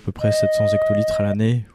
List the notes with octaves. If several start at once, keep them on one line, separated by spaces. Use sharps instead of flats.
D#5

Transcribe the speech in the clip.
peu près 700 hectolitres à l'année.